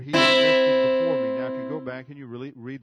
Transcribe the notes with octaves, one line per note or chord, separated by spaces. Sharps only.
C4 E4